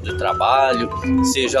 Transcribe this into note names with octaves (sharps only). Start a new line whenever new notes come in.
F#4
E6
E5
D#6
C6
C4
B5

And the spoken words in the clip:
de trabalho, seja